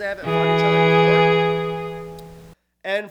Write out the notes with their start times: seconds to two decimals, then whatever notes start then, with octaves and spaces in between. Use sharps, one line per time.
0.24 E3 G#4